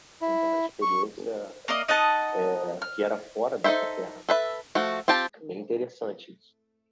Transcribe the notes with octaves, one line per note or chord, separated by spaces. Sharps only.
E4
C#6
A#3 A#4 D5 D#5
D#4 D#5 F#5 A5
F6
D#4 A4 A#4 C5 E5
A4 B4 E5
F3 A3 F#4
C4 F4 G4 A5